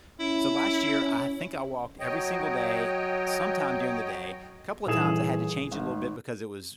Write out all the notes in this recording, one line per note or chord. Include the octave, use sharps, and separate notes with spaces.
C#4 E4
F#3 C#5 D#5 G5
D#1 E3 G#4 E7
G#1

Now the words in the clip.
So last year, I think I walked every single day sometime during the day. A couple of times I had to change it a little bit because it was,